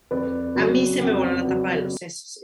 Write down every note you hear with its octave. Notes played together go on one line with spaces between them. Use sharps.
F2 B4 D5
C#3 F#3 B3
F2 F#5
D5 F#5
C#3 F#3 B3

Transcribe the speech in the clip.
a mí se me voló la tapa de los sesos.